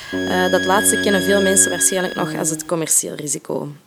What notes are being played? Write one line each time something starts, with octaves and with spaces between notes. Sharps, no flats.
F#2 G#6
D#3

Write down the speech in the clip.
Uh, dat laatste kennen veel mensen waarschijnlijk nog als het commercieel risico.